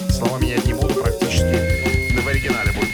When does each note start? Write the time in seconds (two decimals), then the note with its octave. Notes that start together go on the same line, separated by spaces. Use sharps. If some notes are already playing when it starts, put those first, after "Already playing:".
Already playing: F#3
0.11 C3
0.40 C3 D#4
0.54 D4
0.68 F#3 D#4
0.83 G4
0.96 D#2 G4
1.04 A#4
1.10 A4
1.25 D#3 A#4
1.38 C5
1.53 C2
1.82 C3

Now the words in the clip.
Слова менять не буду, практически в оригинале будет.